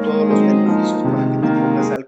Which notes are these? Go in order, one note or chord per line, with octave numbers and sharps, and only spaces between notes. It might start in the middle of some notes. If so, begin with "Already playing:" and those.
Already playing: G#3 A#3 D#4 A#4 C#5
D#3 F#3 C4 D#4 G#4
F3 A#3 D#4
C3 D#3 G#3
C3 D#3 G#3 A#3
G#4